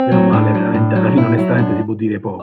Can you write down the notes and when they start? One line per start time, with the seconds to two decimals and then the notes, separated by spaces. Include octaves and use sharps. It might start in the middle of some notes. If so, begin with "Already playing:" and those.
Already playing: C4
0.11 F#3
0.33 A2 D4
0.54 F#3
0.74 A2
0.95 F#3
1.17 A2 E4
1.37 F#3 E4
1.58 F#2 D4